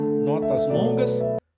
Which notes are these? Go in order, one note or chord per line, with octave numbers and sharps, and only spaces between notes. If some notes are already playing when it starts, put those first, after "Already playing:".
Already playing: D3 A3
E5
E5
B2 F#3 A3 D5
B4
E5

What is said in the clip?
notas longas,